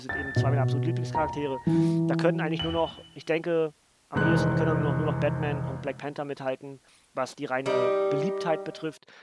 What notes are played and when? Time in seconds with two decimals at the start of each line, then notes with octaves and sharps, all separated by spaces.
0.09 A6
0.36 B2
1.15 A#5
1.67 E3
2.59 F#7
4.15 F1 A#1 D#3 E3 G#3 F#6
7.66 G3 D#4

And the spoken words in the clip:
sind eben zwei meiner absoluten Lieblingscharaktere. Da können eigentlich nur noch, ich denke, am ehesten können nur noch, nur noch Batman und Black Panther mithalten, was die reine Beliebtheit betrifft.